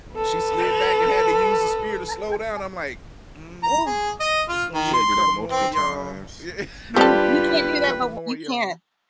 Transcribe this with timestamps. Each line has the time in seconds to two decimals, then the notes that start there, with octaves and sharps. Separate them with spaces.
0.16 A4 B4
3.63 A#5
3.86 G#4
4.20 D#5
4.49 F4
4.74 D#3
4.94 C6
5.51 C4
5.75 C6
6.96 F3 G3 D4 F4 G4 A4 B4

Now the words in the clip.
When she slid back and had to use the spear to slow down, I'm like, mm, it's gonna She be had a do that couple more multiple y'all. times. Yeah. You, like, you can't do that, but you can't.